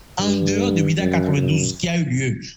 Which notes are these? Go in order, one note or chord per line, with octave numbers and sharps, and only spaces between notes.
G2
F#2
F#2